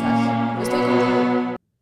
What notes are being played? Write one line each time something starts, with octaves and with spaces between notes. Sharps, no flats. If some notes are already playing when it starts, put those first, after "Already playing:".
Already playing: A#2 A#3 C#4
B2 F#3 B3